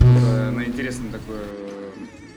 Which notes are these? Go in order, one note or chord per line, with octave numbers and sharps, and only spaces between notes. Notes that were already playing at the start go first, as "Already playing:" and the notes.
B2